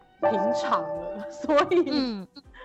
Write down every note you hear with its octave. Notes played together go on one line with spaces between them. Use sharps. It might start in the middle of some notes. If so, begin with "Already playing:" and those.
E4 D5 G5 A5